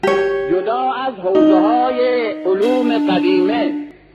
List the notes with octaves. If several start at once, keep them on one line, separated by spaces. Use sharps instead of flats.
G4 C#5
D#4
D4